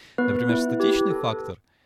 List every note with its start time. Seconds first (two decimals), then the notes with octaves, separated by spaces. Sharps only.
0.18 B3 B4
0.49 E4
0.80 G4
1.10 A4